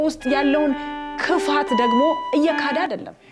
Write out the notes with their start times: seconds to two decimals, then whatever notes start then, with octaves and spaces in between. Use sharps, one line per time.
0.22 G4 G#5
0.68 D4
1.23 D4 G4
1.69 B5
2.45 D4 G#5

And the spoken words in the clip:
ውስጥ ያለውን ክፋት ደግሞ እየካደ አይደለም።